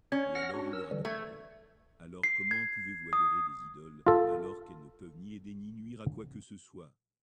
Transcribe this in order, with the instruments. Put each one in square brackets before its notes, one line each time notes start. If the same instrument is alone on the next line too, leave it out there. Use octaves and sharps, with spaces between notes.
[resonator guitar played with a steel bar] C#4 [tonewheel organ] C#5
[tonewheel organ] F#5 F6 A#6
D4 F#4
A#4 E6
D3 E3 G3
[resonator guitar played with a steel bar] A3 [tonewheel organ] G#6
[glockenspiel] C7
G#6
D#6
[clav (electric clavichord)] F4 A4